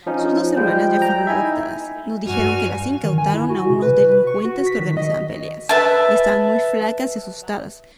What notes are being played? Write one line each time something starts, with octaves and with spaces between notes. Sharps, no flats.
F3 C#4 D#4
F3 G3 G#3 G5
A#5
D#4 E4 E5 G#5
G2 F#4 G#5 F6
D#3
G#5
E4
F#4
C3
B4
B4
C#6
F#4
B6
D#3
D#5
B4 E5 A5